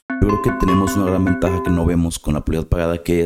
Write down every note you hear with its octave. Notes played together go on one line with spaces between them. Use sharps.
C4
G4 C6
C4
C6
G4 C#6
C4
G4
C4
G4
C4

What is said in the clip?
Yo creo que tenemos una gran ventaja que no vemos con la publicidad pagada, que